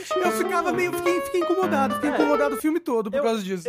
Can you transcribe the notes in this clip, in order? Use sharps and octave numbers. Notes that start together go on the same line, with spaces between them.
D#5
A3
G4
C#3
F4
C#5
D#5
G#2
D5
B3
A#4
A4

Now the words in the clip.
Eu ficava meio, fiquei, fiquei incomodado, fiquei É. incomodado o filme todo por eu, causa disso.